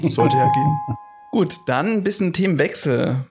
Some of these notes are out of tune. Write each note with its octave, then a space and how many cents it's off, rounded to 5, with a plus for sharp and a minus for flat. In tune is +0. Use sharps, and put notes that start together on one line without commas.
G#5 +0 C6 -20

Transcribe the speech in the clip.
Das sollte ja gehen. Gut, dann ein bisschen Themenwechsel.